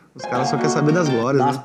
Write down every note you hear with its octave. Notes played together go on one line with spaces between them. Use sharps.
C5 G#5
A#3 C#5 F5 F#5
F#4 A4 D#5
A#4
G5 A5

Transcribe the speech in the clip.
Os caras só querem saber das glórias, Das né?